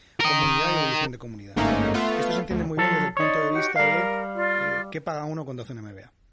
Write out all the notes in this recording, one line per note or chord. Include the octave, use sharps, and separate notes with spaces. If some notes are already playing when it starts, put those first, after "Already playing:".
A#4 D#5
G1 G#2 A3 A#3 C#4 D#4
A3 B3 F4
D2
F3 F#3 A4 C6
D#4 C#5 D5 C6
F#4 G4 F#5
G3 A#4 F5
F4 D5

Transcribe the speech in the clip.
comunidad y evolución de comunidad. Esto se entiende muy bien desde el punto de vista de eh, qué paga uno cuando hace un MBA,